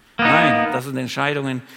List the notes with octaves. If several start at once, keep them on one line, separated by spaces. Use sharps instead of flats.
A#3 B3 D#4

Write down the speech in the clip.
Nein, das sind Entscheidungen,